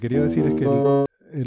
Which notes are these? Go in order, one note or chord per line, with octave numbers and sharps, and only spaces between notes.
E2
D#2
C#3
C#3